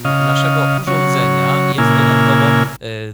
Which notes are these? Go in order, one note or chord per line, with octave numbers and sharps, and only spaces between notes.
C#3 D#5 F5
C#3 F#3 C#5
A#2 C#3 A#3 E4 G#5 F6